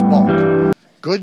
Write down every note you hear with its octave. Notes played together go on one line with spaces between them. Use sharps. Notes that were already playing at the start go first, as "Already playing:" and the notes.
Already playing: A2 G3 B3 G5
G2 E3 G3